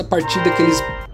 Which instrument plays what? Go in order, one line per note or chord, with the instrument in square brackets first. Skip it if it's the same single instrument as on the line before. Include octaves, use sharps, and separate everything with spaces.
[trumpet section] G3 C4 A#4 C5 A#5 C6